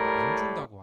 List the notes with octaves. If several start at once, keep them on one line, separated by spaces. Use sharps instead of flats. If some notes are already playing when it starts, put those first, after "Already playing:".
Already playing: A2 G3 A#4